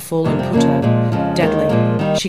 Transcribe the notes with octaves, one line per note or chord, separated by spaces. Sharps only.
F2 C3 G3 A#3
C4
F2 C#3 F3 A#3
A#2 F3 G#3
F2 C#3 F3 G#3
D#2 D#3 G#3
A#2 F3 G#3 A#3
D#3 G3